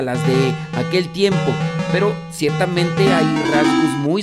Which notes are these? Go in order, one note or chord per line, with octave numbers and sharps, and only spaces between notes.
D#3
E3
D#3
E3
D#3 F#3
D#3
E3
F#3
E3
D#3
E3
D#3
A3 C4
D#4
E4
B3 D#4
C4 E4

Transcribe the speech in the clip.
las de aquel tiempo, pero ciertamente hay rasgos muy